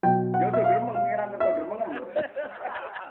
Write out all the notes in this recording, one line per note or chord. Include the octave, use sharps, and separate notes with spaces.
B2 F#3 G5
F#5
E5
F5
F5
E5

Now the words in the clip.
Ya tuh geremeng pengiran ke geremeng kan.